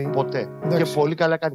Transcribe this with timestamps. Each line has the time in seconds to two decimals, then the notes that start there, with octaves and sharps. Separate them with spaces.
0.05 C#3 G#3 D#4 F#4
0.62 C#3 G#3 D#4 F#4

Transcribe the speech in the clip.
Ποτέ. Εντάξει. Και πολύ καλά κάνει.